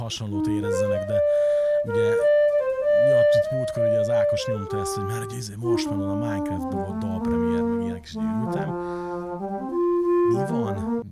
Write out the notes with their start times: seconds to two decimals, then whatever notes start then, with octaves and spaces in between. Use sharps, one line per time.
0.30 D#4
0.62 A#4
0.72 C5
0.82 C5
0.92 D#5
1.08 D5
1.87 A#4
2.18 D5
2.49 D5
2.59 C5
2.70 C5
2.80 D5
3.43 D#5
3.74 D5
4.05 D5
4.38 C5
4.53 A4
4.68 G4
5.63 F4
5.73 D#4
5.84 D4
5.94 D4
6.57 C4
6.72 G3
6.88 A3
7.19 A#3
8.13 A3
8.45 F3
8.55 G3
8.65 F3
9.38 G3
9.49 G3
9.59 C4
9.70 F4
10.01 F4
10.33 G3
10.48 A#3
10.63 G3
10.74 A3
10.85 A#3